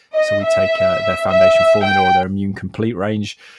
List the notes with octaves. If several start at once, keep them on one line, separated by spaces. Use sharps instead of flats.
D#5
E5
E5
G5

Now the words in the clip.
So we take uh, their foundation formula or their immune complete range.